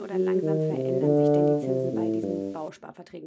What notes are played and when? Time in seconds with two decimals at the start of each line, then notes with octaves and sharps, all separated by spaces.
0.12 F#3
0.42 D#3
0.73 C3
1.02 D3
1.62 C3
1.92 A2
2.22 G2